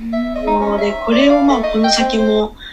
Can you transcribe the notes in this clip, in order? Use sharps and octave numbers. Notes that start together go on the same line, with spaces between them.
E5
D#5
D#4
C#4
E5
D5
F5
A3
D#5
G5
C4
C5